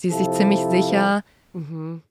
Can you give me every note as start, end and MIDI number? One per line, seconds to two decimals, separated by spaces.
0.11 1.06 48
0.11 1.06 53
0.11 1.06 64
0.11 1.06 69